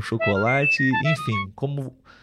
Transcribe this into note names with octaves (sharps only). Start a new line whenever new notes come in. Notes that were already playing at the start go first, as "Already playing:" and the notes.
E5
F6
C7
E7
A#6
A5
E5
D#6
C#6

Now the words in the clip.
chocolate. Enfim, como